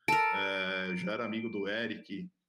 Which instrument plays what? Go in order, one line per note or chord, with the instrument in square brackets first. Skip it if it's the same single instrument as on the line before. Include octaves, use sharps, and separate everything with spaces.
[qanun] A4 A#4 [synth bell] D7